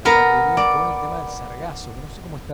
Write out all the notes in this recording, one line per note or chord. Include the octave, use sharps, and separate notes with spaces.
B3 A#4
D5